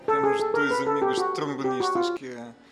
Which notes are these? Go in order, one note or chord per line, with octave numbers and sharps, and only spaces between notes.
A4
G#4
A4
A#4
B4
A4
G4
F#4
G4
F#4
F4